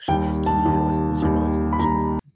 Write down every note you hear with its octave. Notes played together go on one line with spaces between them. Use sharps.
D#2 D#3 G3 G5
A5
D#2 D#3 G3
D#2 D#3 G3
B5
D#2 D#3 G3 A#5